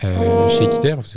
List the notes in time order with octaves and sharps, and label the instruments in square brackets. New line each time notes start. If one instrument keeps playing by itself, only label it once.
[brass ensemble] F#1 E2 A#3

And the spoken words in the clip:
chez Equiterre,